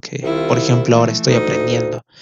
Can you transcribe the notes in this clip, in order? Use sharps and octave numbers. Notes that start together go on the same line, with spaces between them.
C2 D#3 E4 F4
E3 A3
D2 D#4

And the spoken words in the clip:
Que, por ejemplo, ahora estoy aprendiendo